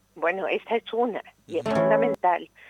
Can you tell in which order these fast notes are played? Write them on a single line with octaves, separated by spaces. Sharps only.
A3 C#4 E3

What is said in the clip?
Bueno, esa es una y es fundamental,